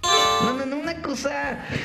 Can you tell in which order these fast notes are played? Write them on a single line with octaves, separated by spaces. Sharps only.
F4 G4 A4 D4